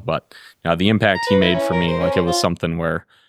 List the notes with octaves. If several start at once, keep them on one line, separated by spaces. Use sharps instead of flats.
A#5
B4
E4
C#4
A#4
C5
C#4
C5
F4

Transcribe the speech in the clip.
But now the impact he made for me, like it was something where